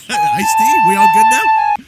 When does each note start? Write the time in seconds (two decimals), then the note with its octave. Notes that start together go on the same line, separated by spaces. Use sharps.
0.13 G#5
0.42 A5
0.99 A5
1.56 G#5